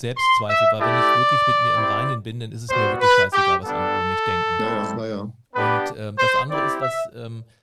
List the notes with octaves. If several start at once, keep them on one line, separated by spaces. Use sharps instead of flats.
C6
E5
A3 E4 G4 D5
C4 E4 G4
G3 B3 F#4 C5
B4
G4
G3 B3 D4 A4
G3 C4 E4
B3 D4 G4 B4
C5
C4 E4 G4 D5
E5